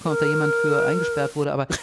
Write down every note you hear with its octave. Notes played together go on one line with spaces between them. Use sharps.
A#4